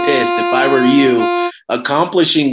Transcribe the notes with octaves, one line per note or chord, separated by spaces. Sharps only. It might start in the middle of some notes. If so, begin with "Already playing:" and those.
Already playing: F4
F4